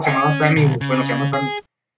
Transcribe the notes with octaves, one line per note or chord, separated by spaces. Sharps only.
C#4
B1
C#3
G#4